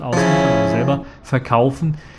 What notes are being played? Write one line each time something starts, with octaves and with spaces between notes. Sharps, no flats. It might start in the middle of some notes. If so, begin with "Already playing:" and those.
C#3 F3 C#4 E4